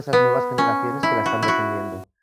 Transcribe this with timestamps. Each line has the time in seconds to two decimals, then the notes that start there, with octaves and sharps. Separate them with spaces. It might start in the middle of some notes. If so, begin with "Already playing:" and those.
0.13 B3
0.58 C#4
1.03 E4
1.26 F#4
1.42 E4
1.48 F#4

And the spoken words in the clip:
esas nuevas generaciones que la están defendiendo.